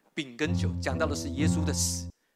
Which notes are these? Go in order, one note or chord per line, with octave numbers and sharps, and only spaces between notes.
F2
E2
F2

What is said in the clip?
饼跟酒，讲到的是耶稣的死，